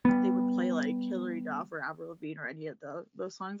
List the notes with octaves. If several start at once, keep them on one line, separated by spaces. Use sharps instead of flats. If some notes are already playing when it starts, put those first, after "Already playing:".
G3 B3